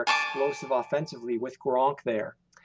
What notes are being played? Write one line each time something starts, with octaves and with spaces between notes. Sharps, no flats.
G#5 A5 C#6 D6